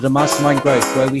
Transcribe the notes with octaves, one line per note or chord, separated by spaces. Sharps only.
G#2 E3 F#3 E4 F4
E3 G#3 B3 C#4 D#4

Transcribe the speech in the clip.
the Mastermind Growth, where we